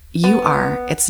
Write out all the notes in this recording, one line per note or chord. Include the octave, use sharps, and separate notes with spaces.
B3